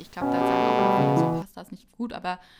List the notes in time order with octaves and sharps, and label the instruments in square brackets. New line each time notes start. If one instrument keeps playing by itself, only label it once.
[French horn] B2 [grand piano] C#4
[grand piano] G4
A3
G3
C#3
E3